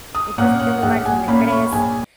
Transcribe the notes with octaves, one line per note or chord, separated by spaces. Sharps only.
D#6
A#2 A#3 C#4 F#5
F#5
A#1 F#5
G#5
A#2 A#3 C#4 B5
C#6
A#1 G#5